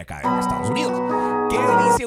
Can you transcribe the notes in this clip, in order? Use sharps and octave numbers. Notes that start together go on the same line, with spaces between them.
B2 F#3 A#5 B5
F#4
D#4 G#4
A2 B4
F#3 A#4 E5